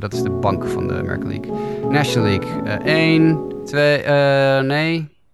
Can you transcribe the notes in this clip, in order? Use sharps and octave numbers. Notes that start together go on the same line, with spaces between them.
B2 A3 C#4 F#4
E3 G#3 B3 E4
F#4
C#3 G#3 B3
C#3 F#3 A3 C#4
C#3 F#3 A3 G#4
B2 A3 C#4 G#4
B4
C#3 E3 B3 D4 A4
E3 A3 C#4
E3 G#3 D4 F#4
F#3 C#4 G#4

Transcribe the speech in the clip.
Dat is de bank van de American League. National League. Eén, uh, twee, uh, nee,